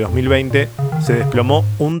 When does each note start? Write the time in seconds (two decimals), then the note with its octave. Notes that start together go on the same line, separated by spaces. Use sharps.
0.08 F2
0.27 F2
0.51 A#2
0.79 C#3
0.92 D#3
1.07 C#3
1.21 C#3
1.34 G#2
1.49 G#2